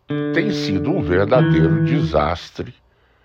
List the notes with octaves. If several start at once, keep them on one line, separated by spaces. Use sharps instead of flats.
D3
D#3 E3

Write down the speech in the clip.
tem sido um verdadeiro desastre